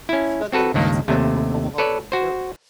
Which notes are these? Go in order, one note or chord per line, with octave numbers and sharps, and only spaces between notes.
C#4 E4
C4 F#4 A4 B4
C#2 G2 D#3 A#3
D#2 C3 A3
A4 B4 C#5 D5
F#4 C5